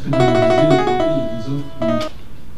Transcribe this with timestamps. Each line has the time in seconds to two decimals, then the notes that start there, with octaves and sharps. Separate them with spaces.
0.13 E4
0.20 F#4
0.28 E4
0.35 F#4
0.42 E4
0.50 F#4
0.58 E4
0.71 F#4
0.78 G#4
0.87 F#4
1.00 E4
1.82 E4
1.88 D#4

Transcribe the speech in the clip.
très valorisés. Il y a des offres où